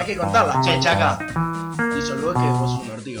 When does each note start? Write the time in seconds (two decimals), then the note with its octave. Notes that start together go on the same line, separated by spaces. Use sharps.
0.01 F5
0.23 G2
0.55 C3
0.92 G2
1.20 D#4
1.36 E3
1.79 A#3
2.35 B2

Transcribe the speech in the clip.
Hay que contarlas. Che, chaca, Dice el que vos sos un ortigo.